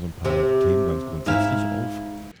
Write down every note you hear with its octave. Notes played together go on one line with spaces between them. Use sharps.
C3 C4
G#2 E4 F5